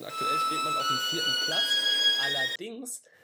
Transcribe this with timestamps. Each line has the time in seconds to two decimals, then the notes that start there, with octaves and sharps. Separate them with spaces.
0.12 E6
0.82 F#6
1.52 G#6
2.23 A#6